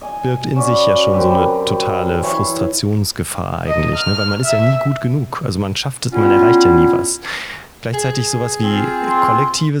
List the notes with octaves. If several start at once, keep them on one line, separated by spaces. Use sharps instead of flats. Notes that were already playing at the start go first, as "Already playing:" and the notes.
D#5 G#5
C#4 F#4 B4 D5
F#2 C4 G4 B4
E3 E4 C#5 F5
D#5
F6
E5
F#3 G3 B3 C#4 E4 F4
G#4
C4 F4
C6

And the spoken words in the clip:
birgt in sich ja schon so eine totale Frustrationsgefahr eigentlich, ne? weil man ist ja nie gut genug. Also man schafft es, man erreicht ja nie was gleichzeitig sowas wie kollektive